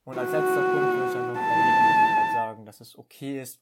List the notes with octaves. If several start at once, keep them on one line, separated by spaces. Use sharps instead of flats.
F#4
A5